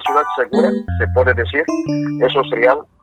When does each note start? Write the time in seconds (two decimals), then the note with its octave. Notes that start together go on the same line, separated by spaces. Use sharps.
0.06 F#5 G5 A5 B5 D6 F#6
0.53 G#3 A#3 G4 B4
0.88 F2
1.68 D#4 E4 C6
1.86 D3 D4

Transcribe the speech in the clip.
ciudad segura, se puede decir, eso es real.